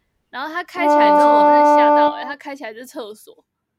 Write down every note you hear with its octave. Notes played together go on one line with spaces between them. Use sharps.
D4